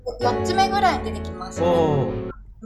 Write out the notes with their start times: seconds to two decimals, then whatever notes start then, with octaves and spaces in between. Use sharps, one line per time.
0.21 G#2 A3 C#4 F#4
0.39 F#2
0.55 F#2
0.72 E2
1.56 F#2 F#3 A3 C4
1.74 F#2
1.90 G#2
2.07 A2